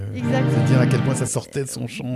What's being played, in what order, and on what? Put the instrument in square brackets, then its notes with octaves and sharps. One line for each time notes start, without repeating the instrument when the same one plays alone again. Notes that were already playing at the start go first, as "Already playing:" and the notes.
[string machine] G2 C3 D#3 A#3 D4 G4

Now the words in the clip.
exact. C'est dire à quel point ça sortait de son champ.